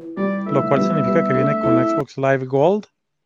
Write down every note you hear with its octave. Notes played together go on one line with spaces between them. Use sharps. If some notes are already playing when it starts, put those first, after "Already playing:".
Already playing: E3
G3 D5
E3 A3 E5
G3 B3
G3 B3
A3 D4
E4 A4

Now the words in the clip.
lo cual significa que viene con Xbox Live Gold.